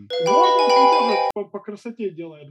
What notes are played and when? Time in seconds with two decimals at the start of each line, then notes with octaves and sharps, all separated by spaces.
0.10 B4 F5
0.26 G4 G5 B5
0.44 B4 D#5
0.59 B4 G#5
0.70 G5 B5
0.76 F5
0.81 G5
0.93 C5 G#5
1.09 D#5 G5